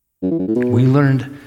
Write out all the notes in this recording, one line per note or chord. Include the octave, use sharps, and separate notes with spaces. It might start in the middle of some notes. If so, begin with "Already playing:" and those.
F#2
E3
F#2
A2
B2